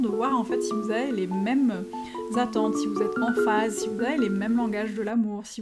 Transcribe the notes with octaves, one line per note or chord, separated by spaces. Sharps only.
F#4 A4
B3
F4 G#4
A3 D6
F4 A4
D4 F#6
F#4 A4 A5
B3 G#5
F4 A4
B3 A5
F4 A4 B5
A3 C#6
D4 F4 A4
C#6
D4 D6
F#4 A4 D6
B3 F6
F#6
F4 G#4 F6
C#4
F#4 A4
B3 F#6
F4 F6
A4
B3
F#4 A4
B3